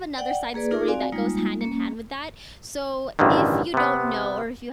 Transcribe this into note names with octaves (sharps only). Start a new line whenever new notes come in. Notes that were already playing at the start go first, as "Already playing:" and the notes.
D5 F#5 G5
A#3 G#4 B4 D5
D#4 F4 G#4 A#4 D6
C4 F#4 D5 F5 G#5
G3 G#3 A#3 D#4 F4
A#3 C#4
A1 D2 G2 D3 D#3
C3 B3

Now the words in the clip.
another side story that goes hand in hand with that. So if you don't know or if you